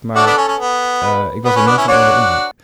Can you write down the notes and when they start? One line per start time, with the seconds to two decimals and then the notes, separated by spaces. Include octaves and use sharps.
0.15 D4 F#4 A4
0.26 B3 D4
0.37 C#4
0.48 C#4
0.59 B3
1.02 B4
1.45 B3 B4
1.56 C#4
1.67 B3 D4
1.77 C#4 E4
1.88 D4 F#4 C#5